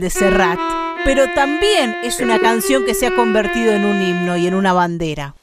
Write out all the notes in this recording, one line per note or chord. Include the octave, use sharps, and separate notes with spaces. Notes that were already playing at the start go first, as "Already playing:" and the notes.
F#4
E4
F4
F#4
G4
F#4
F4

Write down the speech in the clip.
de Serrat, pero también es una canción que se ha convertido en un himno y en una bandera.